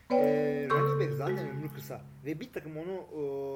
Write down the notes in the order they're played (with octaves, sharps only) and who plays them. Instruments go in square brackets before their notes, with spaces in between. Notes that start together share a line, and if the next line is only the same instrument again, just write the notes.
[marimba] B3 B4 C#5 D5 G5
C#3 A4 C6 C#6 E6 G6
G#3 F#4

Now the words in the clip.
e, running back zaten ömrü kısa ve bir takım onu e,